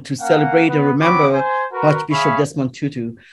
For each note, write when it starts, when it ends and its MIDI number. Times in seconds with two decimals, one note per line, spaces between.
0.20 0.63 58
0.20 0.63 61
0.20 0.63 77
0.20 0.63 78
0.68 0.91 59
0.68 0.91 71
1.01 1.25 59
1.01 1.25 60
1.01 1.25 66
1.01 1.25 73
1.01 1.25 83
1.01 1.25 86
1.32 1.64 72
1.32 1.64 80
1.72 1.99 66
1.72 1.99 70
1.72 1.99 71
2.11 2.38 68
2.11 2.38 73
2.11 2.38 76
2.11 2.38 77
2.11 2.38 83
2.11 2.38 85